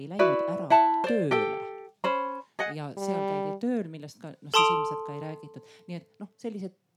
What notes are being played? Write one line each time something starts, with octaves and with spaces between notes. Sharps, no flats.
E4 F#4 B4 D5
E4 F#5 A5
C5 D5
G4 A4 G5
C#4 C5 B5
G#4 D#5 F#5
G3
A4 A5 C6 D#6 D7 F7